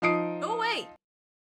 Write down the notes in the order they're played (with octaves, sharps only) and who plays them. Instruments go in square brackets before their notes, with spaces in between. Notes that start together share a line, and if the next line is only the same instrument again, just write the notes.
[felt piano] F3 D#4 D#6 C7 D7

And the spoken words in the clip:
go away.